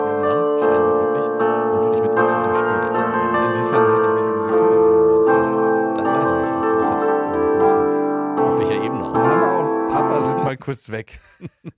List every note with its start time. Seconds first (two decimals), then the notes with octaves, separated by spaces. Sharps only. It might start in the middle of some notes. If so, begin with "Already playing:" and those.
Already playing: D3 A3 C5
0.23 D5
0.61 A#2 A3 C5
1.39 A#2 A3
2.16 A#2 F3 A3 C5
2.55 A#4
2.94 A#2 F3 A3 A4
3.13 C5
3.34 D5
3.72 A2 F3 A3 A#4
4.49 A2 F3 A3
5.26 C3 E3 A3 C5
6.05 C3 E3 A3 D5
6.25 C5
6.43 A4
6.63 A4
6.81 D3 G3 A4
7.01 A4
7.08 G4
7.34 E4
7.60 D3 G3 E4
8.37 C3 E3 A3
9.14 C3 E3 A3 E4
9.24 F4
9.34 E4
9.92 C3 F3 A3